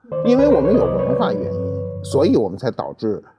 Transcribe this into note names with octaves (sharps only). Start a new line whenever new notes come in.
D#3 C5 D5
C5 D5
C2 B4 C#5
A#4 C5
C3 B4 C#5
D#5
C5 D5
F#3
B4 C#5
F3
G2
D3
G2
C#5